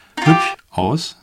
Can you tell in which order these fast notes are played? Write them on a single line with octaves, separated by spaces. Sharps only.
D#4 F4 G4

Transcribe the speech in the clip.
hübsch aus.